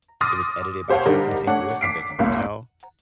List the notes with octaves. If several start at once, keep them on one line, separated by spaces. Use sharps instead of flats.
C6 D6 D#6 F6 A6 A#6
G4 C5 C#5 F5 F#5 A5
D3 G3 D#4 A#4
A3 D4 C#5 F#5
D6 B6 C7 D7
F#1 C2 A2 A#3